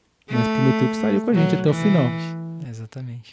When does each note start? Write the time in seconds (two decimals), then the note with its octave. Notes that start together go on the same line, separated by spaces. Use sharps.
0.31 A3
1.34 F#3
1.69 E3